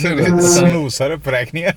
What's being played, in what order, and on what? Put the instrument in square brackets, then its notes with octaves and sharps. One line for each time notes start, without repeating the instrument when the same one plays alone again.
[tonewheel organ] F3